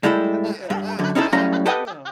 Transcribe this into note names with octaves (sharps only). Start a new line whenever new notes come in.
A2 G3 G#3 E4 A4
G2
F#2 D3
C#4 D#4 E4 G4 A4
F#2 A2 G3 C#4 F5 A#5
G4 A4 B4 D#5 F#5 G5